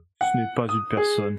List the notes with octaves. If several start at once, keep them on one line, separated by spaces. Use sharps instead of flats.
F#5
D#6
G#4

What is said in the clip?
Ce n'est pas une personne